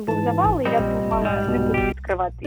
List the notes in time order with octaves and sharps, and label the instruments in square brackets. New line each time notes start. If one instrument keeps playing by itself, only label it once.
[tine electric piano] G#2 E3 A5
[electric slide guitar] A#2 G3 C4 [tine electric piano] D#5
[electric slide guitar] G#2 G3
[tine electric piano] B2
[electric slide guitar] G3 G4